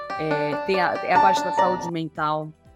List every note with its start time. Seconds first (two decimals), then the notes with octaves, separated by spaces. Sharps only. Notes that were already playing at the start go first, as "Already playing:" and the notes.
Already playing: D5
0.10 G4
0.31 D4
0.52 D4
0.74 D5
0.95 G4
1.15 D4 A5
1.37 D4
1.58 D5 A#5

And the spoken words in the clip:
É, tem a, é a parte da saúde mental,